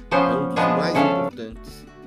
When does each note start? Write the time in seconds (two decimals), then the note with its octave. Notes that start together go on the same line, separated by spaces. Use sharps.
0.11 F3 B3 C#4 C5
0.56 F3 G#3 B3 D4 G#4
0.95 C#3 A3 C#4 D4 A4 F5